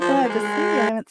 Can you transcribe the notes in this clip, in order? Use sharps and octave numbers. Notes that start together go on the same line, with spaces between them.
F3
F3
A#3
G#3
G#3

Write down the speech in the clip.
glad to see you. I haven't